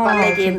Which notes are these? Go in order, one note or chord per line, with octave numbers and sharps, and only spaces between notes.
G#6 C7 D7 D#7